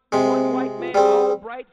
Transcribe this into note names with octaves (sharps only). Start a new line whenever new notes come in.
C3 G#3 C4
F4
G3 C4 G#4